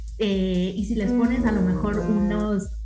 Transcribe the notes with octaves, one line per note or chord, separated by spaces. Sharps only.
B3
D#2
F3